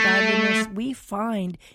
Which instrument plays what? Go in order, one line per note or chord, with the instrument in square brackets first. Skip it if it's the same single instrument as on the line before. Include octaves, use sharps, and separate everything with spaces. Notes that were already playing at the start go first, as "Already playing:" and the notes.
Already playing: [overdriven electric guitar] A3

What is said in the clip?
godliness we find